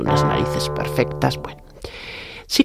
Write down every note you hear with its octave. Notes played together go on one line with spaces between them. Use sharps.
D2 D3